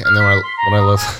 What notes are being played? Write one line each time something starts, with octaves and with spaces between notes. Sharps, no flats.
F6
B6
C6
A#5
D#6
G#5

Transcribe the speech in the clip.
And then when I when I looked,